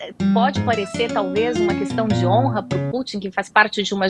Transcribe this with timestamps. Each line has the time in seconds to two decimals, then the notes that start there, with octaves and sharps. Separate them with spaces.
0.20 G3
0.55 G#2
0.73 E5
0.94 D4
1.09 C#4
1.36 D#4
1.55 F4
1.70 C#4
1.90 B2
2.10 A#2
2.71 C#3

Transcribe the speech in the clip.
pode parecer talvez uma questão de honra para o Putin, que faz parte de uma